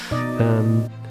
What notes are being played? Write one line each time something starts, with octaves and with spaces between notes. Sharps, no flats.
B2 D#4 D5 D#5